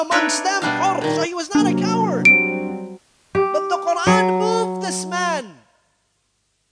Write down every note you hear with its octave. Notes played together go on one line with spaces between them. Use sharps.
D4 D#4 B4 C#5 D5 E5
B2 G3 D4 F5
A#2 D#3
C3 F#3 A#3 D4
F#3 G3 C4 D7
G4
F#3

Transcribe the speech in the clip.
amongst them, Hur. So he was not a coward. But the Quran moved this man.